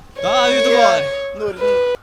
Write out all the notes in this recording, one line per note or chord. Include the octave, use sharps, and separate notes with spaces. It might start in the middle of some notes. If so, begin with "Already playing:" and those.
C#5
B4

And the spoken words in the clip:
Da er vi ute og går. i Norden.